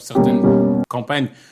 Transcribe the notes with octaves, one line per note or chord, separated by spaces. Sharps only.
B2 G3 A#3 C#4 G4
B2 G3 A#3 C#4 G4